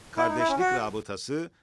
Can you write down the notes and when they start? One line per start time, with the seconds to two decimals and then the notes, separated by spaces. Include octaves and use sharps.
0.17 E4
0.28 D#4
0.38 E4
0.49 C#4
0.59 F#4